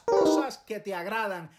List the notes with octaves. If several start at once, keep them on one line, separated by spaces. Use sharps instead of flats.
D#4 E4 G4 A#4 B4